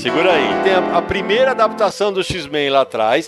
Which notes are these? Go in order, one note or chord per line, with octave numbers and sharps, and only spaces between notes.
F3 E4 F#4
G#3 B3 D4 F4 G4
F3 E4 F#4
G#3 B3 D4 F4
F3
A3 C4
F3
A3 C4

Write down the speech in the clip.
Segura aí. Tem a, a primeira adaptação do X-Men lá atrás.